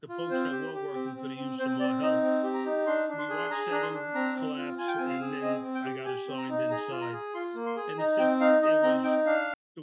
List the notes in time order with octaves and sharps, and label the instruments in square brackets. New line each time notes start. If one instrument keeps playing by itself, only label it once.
[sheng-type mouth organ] F4
C4 C5
G4
G4
C4
C4
C4
C4 C5
C4 D5
D#4 D#5
C4
G4
A#5
D#4
D4 C6
D4
C6
G#4
C6
G#4 A#5
D4 A#5
C6
D4
C4 A#5
C4
F4
F4 G#5
G5
C4 G#5
F5
G#4
C4 D#5
C4
G5
G4
G4 G#5
C4
A#5
D#4
G#4 A#5
F4
A#5
G#4
F4 C6
A#3
C6
G#4
D#4 A#5
C4 G5
D#4 F5
D#4 D#5
C4 A#5
D#4 G5
D4 F5